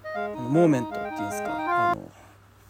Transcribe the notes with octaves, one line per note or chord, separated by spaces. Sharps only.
D#5
G#3 F5
D#4
G#3 F5
D#4
G#3 F5
G5
D#4
F5
G#3 G5
D#4 F5
G5
F4 F5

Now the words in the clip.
あのモーメントっていうんですか？あの